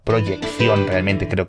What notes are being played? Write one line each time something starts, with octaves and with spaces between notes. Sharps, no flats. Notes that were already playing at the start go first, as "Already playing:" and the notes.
E3
D4
D4 E4 A4
D3 G4 B4
D4
D3
E3